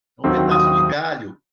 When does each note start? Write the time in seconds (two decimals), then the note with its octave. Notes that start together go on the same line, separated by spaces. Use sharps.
0.24 D#2 D#3 F#3 C4
0.51 D#6
0.67 D#6